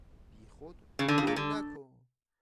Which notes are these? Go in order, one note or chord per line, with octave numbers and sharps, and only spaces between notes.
C#3
D3
C#3
A#2
D3